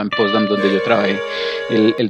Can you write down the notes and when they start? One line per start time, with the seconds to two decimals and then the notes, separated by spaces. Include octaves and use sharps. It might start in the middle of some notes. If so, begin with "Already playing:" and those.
0.13 D5
0.58 A#4 C5 C#5 C#6
0.80 G#3 C#5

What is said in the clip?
en Potsdam, donde yo trabajé el,